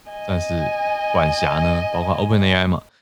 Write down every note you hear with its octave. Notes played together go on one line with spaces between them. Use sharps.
D#5 G#5